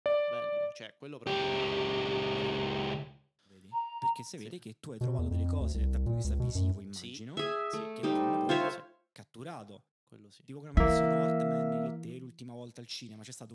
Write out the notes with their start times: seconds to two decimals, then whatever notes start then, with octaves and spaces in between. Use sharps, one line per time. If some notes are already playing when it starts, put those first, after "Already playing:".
0.06 D5
1.27 C#2 G4
3.73 A#5
5.01 B2
5.18 E2
5.30 F2
5.61 D2
5.74 C2
6.06 A#2
6.24 C#2
6.40 B2
6.55 F#2
7.37 G#4 E5
7.73 A3
8.03 G3 D#4 C5
8.49 F4 C5 C#5 E5
10.77 E3 A#3 E5